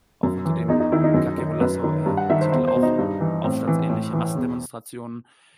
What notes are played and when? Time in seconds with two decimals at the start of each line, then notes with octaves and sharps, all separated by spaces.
0.23 F#2
0.45 E3
0.68 E2 D#4
0.80 D#4
0.92 D#3 E4
1.04 D#4
1.14 F#2
1.38 D#3
1.60 F#2 B4
1.83 D#3
2.06 G2
2.17 F#5
2.30 D#3 E5
2.41 C5
2.52 E2 C5
2.68 C5
2.75 B2
2.83 D#4
2.98 G2
3.21 E3
3.44 A2 C4
3.67 E3
3.89 A2
4.13 E3
4.36 E2